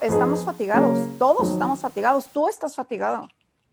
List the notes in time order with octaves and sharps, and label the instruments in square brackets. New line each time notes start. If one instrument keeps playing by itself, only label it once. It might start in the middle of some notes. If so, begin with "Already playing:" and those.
[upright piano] F2 F3 B3 D#4 G#4
C#3 F#3 A#3 C#4
F2 D#3 F#3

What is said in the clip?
Estamos fatigados, todos estamos fatigados, tú estás fatigado.